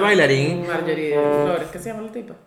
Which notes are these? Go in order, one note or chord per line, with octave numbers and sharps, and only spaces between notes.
F3
D3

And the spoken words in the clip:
bailarín. Marjorie Flores, ¿qué se llama la tipa?